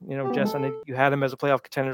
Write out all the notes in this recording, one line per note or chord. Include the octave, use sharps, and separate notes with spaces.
G4
B3
G#3
A4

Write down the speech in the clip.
You know, Jess, I know you had them as a playoff contender.